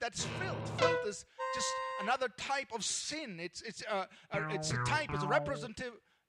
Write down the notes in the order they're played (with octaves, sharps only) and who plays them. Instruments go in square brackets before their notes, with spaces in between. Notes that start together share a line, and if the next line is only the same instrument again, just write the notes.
[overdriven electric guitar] D#2 A2
[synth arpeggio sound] B4 E5
[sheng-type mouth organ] C5 A#5
[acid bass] D#3
B2
D3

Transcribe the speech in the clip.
that's filth. Filth is just another type of sin. It's, it's, a, a, it's a type, it's a representative,